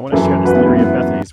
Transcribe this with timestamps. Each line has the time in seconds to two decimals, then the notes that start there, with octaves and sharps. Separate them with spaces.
0.12 F#2 E3 E4 A4
0.45 F#4 B4
0.55 B3 E4
0.66 B3 E4
0.76 B3 E4